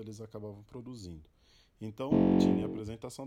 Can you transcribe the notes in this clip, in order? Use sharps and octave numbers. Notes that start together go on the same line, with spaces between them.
F#1